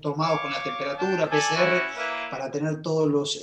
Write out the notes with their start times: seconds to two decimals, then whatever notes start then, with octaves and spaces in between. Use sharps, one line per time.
0.22 C#5 F5 D6
0.98 D4 G5
1.32 A4 D5 G#5
1.56 C#4 E4 F#4
1.95 A#3 E4 B4